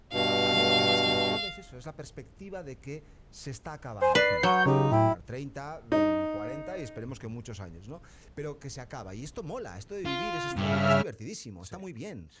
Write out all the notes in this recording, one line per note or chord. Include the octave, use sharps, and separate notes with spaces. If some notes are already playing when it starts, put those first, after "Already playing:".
G2 B2 F5
C5 G#5
B4 D5 C7
F#3 C#5 F#5 G6
C#3 D#4 G4
A2 E4 G5
D#4
F4
G2 C#3 G3 E5 F6